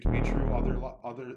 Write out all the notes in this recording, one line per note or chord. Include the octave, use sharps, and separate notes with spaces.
D#1